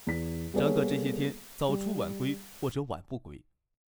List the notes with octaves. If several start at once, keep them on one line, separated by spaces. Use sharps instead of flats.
E2 B6
G3 A#3 B3 G#4 A4 C#5
G3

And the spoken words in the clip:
张克这些天早出晚归或者晚不归，